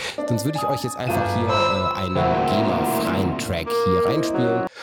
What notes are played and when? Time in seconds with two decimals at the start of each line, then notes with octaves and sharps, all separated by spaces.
0.18 D4
0.55 G#5 D#6
1.07 G1 F4 D#7
1.49 C5 B5 E6
2.15 D2 A#2 C4 E4 F#4
3.67 A#3
4.08 E4 C5 D#5
4.34 F#3 C#4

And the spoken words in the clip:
Sonst würde ich euch jetzt einfach hier äh, einen GEMA-freien Track hier reinspielen.